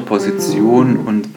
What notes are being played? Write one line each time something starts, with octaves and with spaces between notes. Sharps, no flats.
G3
F3
D#3
D#3
D#3